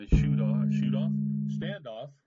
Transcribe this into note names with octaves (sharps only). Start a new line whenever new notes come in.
D3 G#3